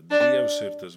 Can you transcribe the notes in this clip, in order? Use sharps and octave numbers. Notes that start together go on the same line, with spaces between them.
D4